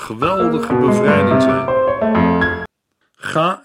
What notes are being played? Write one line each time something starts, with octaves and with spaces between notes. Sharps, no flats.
E6
A#3
B2
G#3
G2
C3
D6
C5
C#5
A3
F2
G#6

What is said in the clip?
geweldige bevrijding zijn. Ga